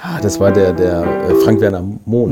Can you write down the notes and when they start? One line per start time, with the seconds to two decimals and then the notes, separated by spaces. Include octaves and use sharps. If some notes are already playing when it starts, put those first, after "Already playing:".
0.18 E3
0.46 G3 C4 G4
0.75 E3
1.03 G3 C4 G4
1.30 E3 E4 G4